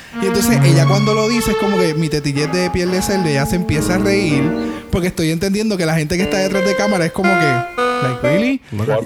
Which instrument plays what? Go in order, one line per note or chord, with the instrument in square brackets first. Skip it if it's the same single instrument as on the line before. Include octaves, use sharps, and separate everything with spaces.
[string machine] A#3
C#3
C#6
A4
[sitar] E2 G#4
[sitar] G2 [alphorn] A3
[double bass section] A#1 A#2 G#3 [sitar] G2 A#4 [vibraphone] D#4
[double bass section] G2 [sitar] F#3 A3 D4 [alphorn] A#3
[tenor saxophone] D3
C5
F4
B3
D4